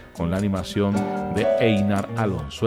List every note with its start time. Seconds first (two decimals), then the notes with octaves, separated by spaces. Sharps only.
0.19 G3
0.92 D#2 D#3 G3 D4 G4 F#5
1.42 B3 C#5 D5 E5
2.09 A#2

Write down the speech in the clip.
con la animación de Einar Alonso.